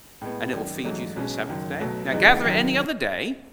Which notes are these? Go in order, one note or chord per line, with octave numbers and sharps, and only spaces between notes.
A2 G#3 B3
G#1 F#2 D#3
A1 G#2 F#3 A3 D#4
B1 B2 G#3 C#4
F#1 F#2 D#3
B1 B2 F#3 A3
E2 C#3 E3 G#3 D#4
F#2 D#3 F#3